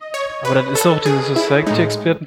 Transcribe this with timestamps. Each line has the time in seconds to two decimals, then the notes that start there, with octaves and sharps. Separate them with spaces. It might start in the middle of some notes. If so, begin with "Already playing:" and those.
Already playing: D#5
0.14 C#5
0.45 B4
0.75 A4
1.06 G#4
1.36 E4
1.66 A2 G#3 D#4